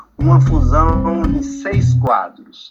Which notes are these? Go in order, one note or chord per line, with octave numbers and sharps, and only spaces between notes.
C3
E1
G3 C4
C#4
F2 B2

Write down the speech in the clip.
uma fusão em seis quadros,